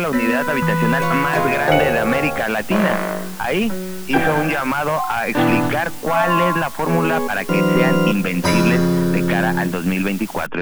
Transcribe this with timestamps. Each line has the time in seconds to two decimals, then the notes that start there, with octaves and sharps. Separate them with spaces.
0.13 B3 B4 C#5 B6
0.62 E3
1.02 F4 C#5
1.33 A#2 G#3 F4
1.68 D#2 C5 F#5
2.05 C#4
2.71 G#1 F#3 E4 C5 C#5 D#5
3.70 F#3
4.13 G1 E3 B3 G5 G6 D7
4.98 F#5 G5 C6
5.35 B2 E3 B3 D4 E4 G5
5.49 A2
6.06 C#4 E5
6.28 C6
6.86 B3 G#4 C#5
7.49 E3 F#3 D4 B4 C5 F6
8.44 F2 C#3 B5